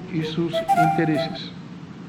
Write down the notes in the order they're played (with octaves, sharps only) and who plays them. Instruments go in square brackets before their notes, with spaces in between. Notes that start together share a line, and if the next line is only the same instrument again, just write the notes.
[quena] A#4
E5
G5
F5
G5
E5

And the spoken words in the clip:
y sus intereses.